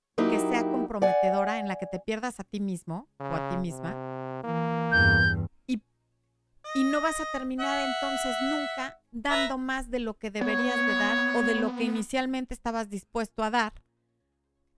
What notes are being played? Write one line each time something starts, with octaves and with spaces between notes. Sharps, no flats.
F#3 A#3 D#4 E4 G4
D5 F#5 G#5
C#3
C3
E3 A#3
E2 G2 G6
D#5
E5 F#5
B4 E5 A#5
B3 C#5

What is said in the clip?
que sea comprometedora en la que te pierdas a ti mismo o a ti misma y no vas a terminar entonces nunca dando más de lo que deberías de dar o de lo que inicialmente estabas dispuesto a dar.